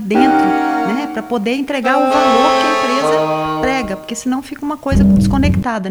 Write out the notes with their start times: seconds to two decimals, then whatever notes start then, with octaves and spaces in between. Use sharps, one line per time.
0.15 A#3 C#4 D#4 G4 F#5
1.85 C4
2.11 A3 G#4 C#5
3.02 D#3
4.92 F2 G3
5.16 G#2
5.31 B3
5.43 F2 F#3